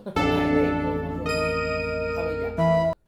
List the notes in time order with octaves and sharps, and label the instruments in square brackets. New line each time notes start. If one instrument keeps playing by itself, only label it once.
[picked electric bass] A1 F2 [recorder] D4 [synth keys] A4
[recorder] A#4 [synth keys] D#5 D#7
[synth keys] E3 [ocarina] E5 [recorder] B5